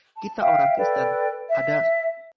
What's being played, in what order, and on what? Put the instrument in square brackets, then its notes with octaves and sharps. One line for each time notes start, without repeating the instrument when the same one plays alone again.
[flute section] A5
E5 F5 G5
A4 B4 D5 G5
E5